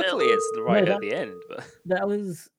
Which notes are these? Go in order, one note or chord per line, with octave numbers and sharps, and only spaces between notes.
A4 A#4 D#6